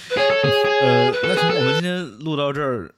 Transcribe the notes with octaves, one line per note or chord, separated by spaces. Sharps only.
B4
G#4 C#5
A4
G#4
G#4
B4
A4
G#4
A4 C#5
B4